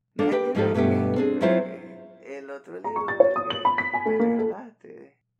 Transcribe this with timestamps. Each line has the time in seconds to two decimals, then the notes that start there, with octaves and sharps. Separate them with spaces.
0.19 A#3 D4 A4
0.32 G4 B4 G5
0.55 G#2 F3 A#3 D#4 G4 A4
0.74 G2 B2 A3 B3 G4
1.16 C4 D4 G#4
1.41 F#3 C4 E4 F4 C5 C#5
2.84 A#5
2.96 C#6
3.08 A6
3.20 C#5
3.36 D#6
3.50 F#7
3.65 B5
3.78 B6
3.94 G#5
4.06 A3
4.19 A#3
4.39 A4